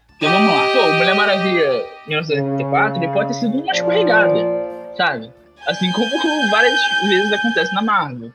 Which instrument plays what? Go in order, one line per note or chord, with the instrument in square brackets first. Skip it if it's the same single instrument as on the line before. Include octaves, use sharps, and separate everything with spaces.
[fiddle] G4 D#5
[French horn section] C#3
A#2 F3 C5 D5
[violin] G#5 G6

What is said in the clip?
Porque vamos lá. Pô, Mulher Maravilha 1984, ele pode ter sido uma escorregada, sabe? Assim como várias vezes acontece na Marvel.